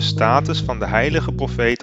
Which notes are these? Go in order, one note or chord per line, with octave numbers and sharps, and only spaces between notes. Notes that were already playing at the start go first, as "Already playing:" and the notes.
Already playing: G#2 D#3
D#3
G#1
B1
B1
B2
B1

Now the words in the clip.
status van de heilige profeet